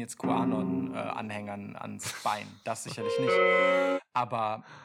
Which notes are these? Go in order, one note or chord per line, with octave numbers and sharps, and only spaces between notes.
F#2 C3
A#4 C5
F#3
C#4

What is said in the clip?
jetzt QAnon-Anhängern äh, ans Bein. Das sicherlich nicht. Aber